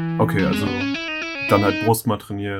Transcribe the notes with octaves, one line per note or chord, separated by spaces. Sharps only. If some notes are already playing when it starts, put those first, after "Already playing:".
Already playing: E3
F#3
G#3
B3
C#4
E4
D#4
E4
C#4
E4
D#4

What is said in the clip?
okay, also dann halt Brust mal trainieren.